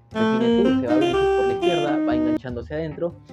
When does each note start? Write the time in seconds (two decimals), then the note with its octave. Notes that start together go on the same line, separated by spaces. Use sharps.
0.15 A3
0.40 A#3
0.65 C4
0.89 D#4
1.01 F4
1.13 G4
1.62 F4
1.87 D#4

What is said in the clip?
define tú, se va Vinicius por la izquierda, va enganchándose adentro